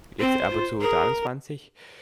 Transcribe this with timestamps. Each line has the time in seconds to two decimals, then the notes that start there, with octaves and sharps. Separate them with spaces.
0.20 C4 C5
0.50 F4
0.81 G#4 A#4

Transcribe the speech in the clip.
Jetzt aber zu 23.